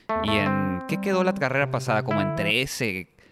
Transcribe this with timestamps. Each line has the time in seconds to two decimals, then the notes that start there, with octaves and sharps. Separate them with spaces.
0.09 A3
0.15 E2
0.28 A3
0.40 D3
0.46 C4
0.89 G3
1.13 G3
1.62 C3
1.87 C3
2.11 D3 E4
2.36 E3